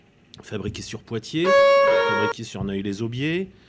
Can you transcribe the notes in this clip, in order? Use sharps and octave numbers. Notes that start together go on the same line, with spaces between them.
C#5
A#4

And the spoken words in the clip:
fabriqué sur Poitiers, fabriqué sur Neuilly-les-Aubiers,